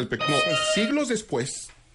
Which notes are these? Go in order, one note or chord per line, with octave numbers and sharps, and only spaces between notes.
D#5 D#6
F6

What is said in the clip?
el pecado. No, Sí. siglos después,